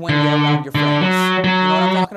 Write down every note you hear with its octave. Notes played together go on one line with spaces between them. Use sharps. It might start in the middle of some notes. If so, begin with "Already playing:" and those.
D3
D3
F#3
F#3